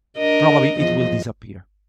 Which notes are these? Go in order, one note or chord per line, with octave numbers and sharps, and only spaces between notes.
D4 A#4 D#5
E2 F3 D#5